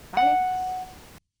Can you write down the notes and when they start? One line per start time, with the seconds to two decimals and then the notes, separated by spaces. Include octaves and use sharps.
0.17 F#5